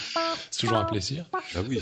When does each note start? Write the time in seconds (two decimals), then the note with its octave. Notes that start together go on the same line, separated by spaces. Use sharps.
0.16 E4
0.67 F#4
0.75 E4
1.33 F#4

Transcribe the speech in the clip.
C'est toujours un plaisir. Ah oui.